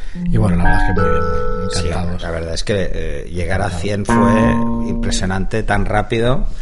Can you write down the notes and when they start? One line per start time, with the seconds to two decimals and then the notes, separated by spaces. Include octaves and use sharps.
0.15 F3
0.64 D4 F#5 G#5 A#5 G6 G#6
0.96 G2 G#4 A4 B4 E6 F#6
4.09 A#2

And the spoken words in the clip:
Y bueno, la verdad es que muy bien, muy Sí, encantados. la verdad es que eh, llegar a 100 fue impresionante, tan rápido.